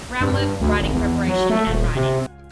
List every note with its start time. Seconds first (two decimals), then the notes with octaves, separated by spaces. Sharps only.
0.21 G2
0.32 G2
0.60 D2
0.80 G#1
0.93 E2
1.28 F#3
1.50 A3
1.67 D#1
1.95 C3